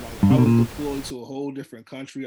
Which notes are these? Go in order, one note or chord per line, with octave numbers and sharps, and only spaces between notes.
G2
C3
B2
A#2